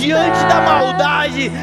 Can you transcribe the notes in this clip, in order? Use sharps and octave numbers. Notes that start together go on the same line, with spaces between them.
A2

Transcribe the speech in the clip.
diante da maldade,